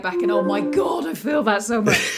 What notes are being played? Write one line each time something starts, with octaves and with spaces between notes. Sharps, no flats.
F4
F4
C5
D4